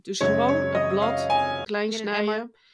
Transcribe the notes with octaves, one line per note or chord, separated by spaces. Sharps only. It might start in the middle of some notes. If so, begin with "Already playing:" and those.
F#2 C#3 G#3 C#5
C#5
D#5
F5
G#5